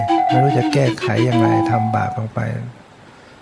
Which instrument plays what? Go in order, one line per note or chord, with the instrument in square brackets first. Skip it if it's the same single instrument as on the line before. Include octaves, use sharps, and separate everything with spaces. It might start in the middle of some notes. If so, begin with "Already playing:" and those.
Already playing: [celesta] F5 G#5
[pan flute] E4 [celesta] G5
[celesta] F#5
[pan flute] D#4 [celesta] F5
[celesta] F#5
[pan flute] D#4
D#4
D4
E4
F#4
E4
[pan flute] E4 [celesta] F5
[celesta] G#5
G5
F#5
F#5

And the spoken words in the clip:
ไม่รู้จะแก้ไขอย่างไรทำบาปลงไป